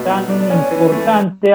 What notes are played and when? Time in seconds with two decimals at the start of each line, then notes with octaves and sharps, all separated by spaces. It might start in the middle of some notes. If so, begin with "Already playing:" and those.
Already playing: B2 A3
0.08 F#3
0.30 D4
0.50 C#4
0.71 E3
0.92 A3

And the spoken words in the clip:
tan importante.